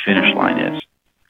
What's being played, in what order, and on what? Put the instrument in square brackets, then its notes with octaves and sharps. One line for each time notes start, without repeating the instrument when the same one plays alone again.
[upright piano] G3
[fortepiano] C#4 D#4
[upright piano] G3
[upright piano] B3 [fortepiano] D4 E4
[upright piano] D#3